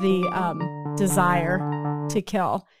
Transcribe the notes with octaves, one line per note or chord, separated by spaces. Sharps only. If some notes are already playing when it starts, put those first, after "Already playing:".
Already playing: D4 F4 D6
F3
D6
G#3
D3 A#5
D3
D3
D3 G#5
D3
A#5
D3